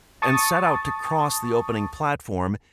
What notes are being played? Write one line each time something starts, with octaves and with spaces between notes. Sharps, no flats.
A5 C#6 D#6 A6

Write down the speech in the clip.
and set out to cross the opening platform,